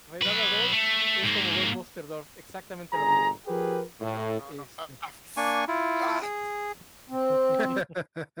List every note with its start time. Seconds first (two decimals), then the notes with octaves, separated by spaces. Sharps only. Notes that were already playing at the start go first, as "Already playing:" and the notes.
0.22 F#3 B4
0.72 A3
1.23 G#2 A#3
2.93 G1 G#4 A#5
3.47 F3 G4 G#4 A#4 B4
4.01 A2
5.37 A#3 D4 G#5 C#6
5.68 E4 F4
6.22 G#4
7.10 C4